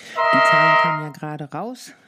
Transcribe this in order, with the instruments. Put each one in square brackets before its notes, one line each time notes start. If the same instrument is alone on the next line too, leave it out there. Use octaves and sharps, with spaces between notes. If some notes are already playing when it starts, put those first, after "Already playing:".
[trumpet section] A#4 D#5 E5 C6